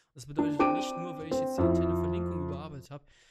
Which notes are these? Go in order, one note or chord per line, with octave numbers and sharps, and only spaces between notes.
D4
C4 D4 G5 D6 D7 D#7
C4
F2 E4